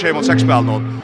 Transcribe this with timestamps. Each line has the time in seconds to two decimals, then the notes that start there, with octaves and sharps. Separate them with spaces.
0.11 A3
0.20 C4
0.30 A#2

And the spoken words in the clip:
kommer mot sex spil någon.